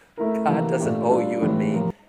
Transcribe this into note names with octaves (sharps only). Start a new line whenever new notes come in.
A3 E4 A#4
C3 E3 A#3
A#2 A3 D4 G4
G3 D4 F4 A4
A2 E3 G3 C4
C3 F3 A#3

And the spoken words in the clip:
God doesn't owe you and me